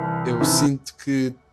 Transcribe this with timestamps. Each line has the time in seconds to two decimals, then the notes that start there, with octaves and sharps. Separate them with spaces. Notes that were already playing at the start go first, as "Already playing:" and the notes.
Already playing: C2 C3 E3
0.41 C3 E3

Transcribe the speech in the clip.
Eu sinto que